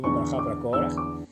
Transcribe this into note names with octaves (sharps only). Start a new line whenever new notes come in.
E2 D3 C#6
D6
E2 D3 E6
D6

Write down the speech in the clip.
uma brachá para Korach.